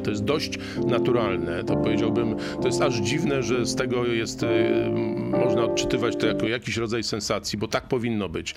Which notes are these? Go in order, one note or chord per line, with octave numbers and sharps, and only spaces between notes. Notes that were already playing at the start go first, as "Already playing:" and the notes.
Already playing: G2 G3 C4 G4
C3 F3 A3 C4 F4
D2 D3 G3 F4
C2 C3 F3
C3 A3 C4 G4
A2 F3 D4 F4
D3 F3 D4 G4
D3 G3 D4 G4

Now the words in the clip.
To jest dość naturalne. To powiedziałbym, to jest aż dziwne, że z tego jest, e, można odczytywać to jako jakiś rodzaj sensacji, bo tak powinno być.